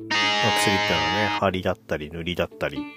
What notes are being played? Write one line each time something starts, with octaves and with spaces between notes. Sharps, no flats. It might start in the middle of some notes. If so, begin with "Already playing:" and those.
D#4 G#4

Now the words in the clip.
薬っていうのはね、針だったり塗りだったり、